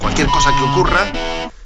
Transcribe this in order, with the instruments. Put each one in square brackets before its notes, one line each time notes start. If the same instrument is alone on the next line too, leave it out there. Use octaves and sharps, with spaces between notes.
[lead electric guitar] F2 G#2
C#3 B5
G2 D4
B3 E4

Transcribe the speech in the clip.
cualquier cosa que ocurra,